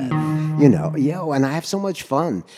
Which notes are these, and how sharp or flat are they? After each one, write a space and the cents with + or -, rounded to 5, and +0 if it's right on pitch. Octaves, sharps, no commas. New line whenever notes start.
D#3 -10